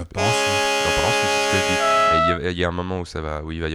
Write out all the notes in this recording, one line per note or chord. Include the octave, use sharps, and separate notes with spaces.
G#3 C#4
E5